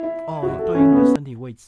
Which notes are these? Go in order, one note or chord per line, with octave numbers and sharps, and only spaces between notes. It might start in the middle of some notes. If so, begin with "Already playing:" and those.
Already playing: E4
F#4
A4
C#4
B3